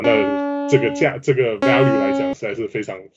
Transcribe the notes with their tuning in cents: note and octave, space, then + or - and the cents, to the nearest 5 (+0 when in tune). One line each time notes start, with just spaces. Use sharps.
C#4 +45
C#4 -15